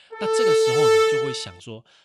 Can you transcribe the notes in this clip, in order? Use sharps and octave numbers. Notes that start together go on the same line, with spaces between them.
A4